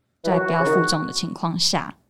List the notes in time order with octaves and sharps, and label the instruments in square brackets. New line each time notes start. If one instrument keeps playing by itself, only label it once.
[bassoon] E3
[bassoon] F#3 [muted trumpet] F#4
[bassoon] E3
C#3
D#3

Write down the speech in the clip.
在不要负重的情况下。